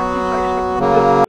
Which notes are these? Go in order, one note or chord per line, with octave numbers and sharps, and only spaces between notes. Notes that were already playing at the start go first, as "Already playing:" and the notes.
Already playing: F#3 B3 F#4
C#3 F#3 A#3